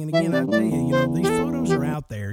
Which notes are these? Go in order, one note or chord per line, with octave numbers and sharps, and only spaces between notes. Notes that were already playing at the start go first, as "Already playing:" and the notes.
E3 E5
C3 D5
G2
A2 D5
E2
C5
G4
A4
G4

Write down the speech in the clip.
And again, I tell you, you know, these photos are out there.